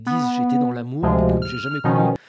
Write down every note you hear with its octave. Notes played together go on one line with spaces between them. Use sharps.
B3
D2 C3 F3 G#3
F6
B2 D#3 F3 C#4